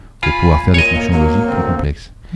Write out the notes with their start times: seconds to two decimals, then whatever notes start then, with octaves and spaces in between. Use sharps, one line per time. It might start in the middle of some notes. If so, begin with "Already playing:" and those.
0.23 F4 G#5 B5
0.74 A#2 C#5 D#5
0.94 A#3
1.12 F#3 A#3
1.47 D2 C4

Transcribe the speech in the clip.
pour pouvoir faire des fonctions logiques plus complexes.